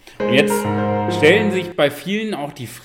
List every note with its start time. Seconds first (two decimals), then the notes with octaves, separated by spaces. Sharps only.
0.20 G#3 C5
0.50 A#4
0.64 G#2
0.78 C5
1.08 F3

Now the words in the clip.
Und jetzt stellen sich bei vielen auch die,